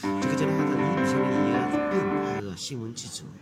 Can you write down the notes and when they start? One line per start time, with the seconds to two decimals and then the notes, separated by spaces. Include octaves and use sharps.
0.03 G2
0.22 C4
0.41 G3
0.59 D3
0.79 G2
0.97 C4
1.16 G3
1.36 D3
1.54 D2
1.73 D4
1.91 G3
2.11 D3